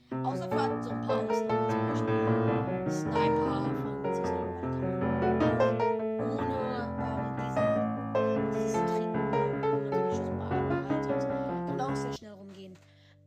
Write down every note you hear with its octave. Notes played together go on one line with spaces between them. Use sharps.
C3
F#3
A#1 A4
A#1
A#1
A3 C5
A3 A#4
A#2 A4
A2
A#1
A2
A#2
C2
F#3
D#3
F1
A#4
D#3
C3
C#2
C#2
F#3 A#4
F2
F2
C3
F#3
F1
A3 F#4
A#2 D#4
A3 C5
A3 A#4
A3
A#1
F2
F1
F1
C2
C2
C2
A1 D#5
A1
A1
A3 C5
C#2
A3
F3 A4
A3
C#2
C#3 A#4
C#3
A4
C#3
F#3 A4
F#1
F#1
C#2 F#4
C#3 F4
C#2 D#4
C2 C#4
C2
F3
C#3
C#2